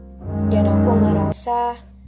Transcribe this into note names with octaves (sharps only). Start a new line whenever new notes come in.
F#2 D#3 G#3